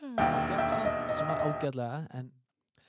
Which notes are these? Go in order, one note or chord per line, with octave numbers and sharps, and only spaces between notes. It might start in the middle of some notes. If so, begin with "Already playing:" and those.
E1 D#2 D#3 E5 G5
E5 G5
E5
D#5
D#5
D#5
E5
D#5